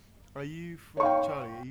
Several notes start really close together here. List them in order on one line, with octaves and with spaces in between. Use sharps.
C#5 C#6 F5 G5